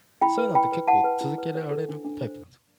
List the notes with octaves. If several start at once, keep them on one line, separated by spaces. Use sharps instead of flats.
E4 G5 B5
B4
E4 G5 B5
B4
E4 F#5 A5
B4
E4
B4
C5
A4
D4
D4
C5